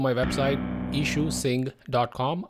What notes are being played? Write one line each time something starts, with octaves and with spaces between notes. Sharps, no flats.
B1 G2